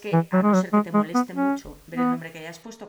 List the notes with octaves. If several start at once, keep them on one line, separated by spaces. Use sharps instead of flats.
E3
F#3
G#3
F#3
G#3
G#3
B3
C#4
B3